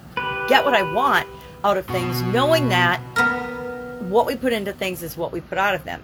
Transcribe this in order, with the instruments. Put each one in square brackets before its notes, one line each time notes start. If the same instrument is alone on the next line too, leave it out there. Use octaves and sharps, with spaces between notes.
[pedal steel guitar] G4 B4
[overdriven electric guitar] B2 F#4
[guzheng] B3 A#4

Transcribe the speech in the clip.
get what I want out of things, knowing that what we put into things is what we put out of them.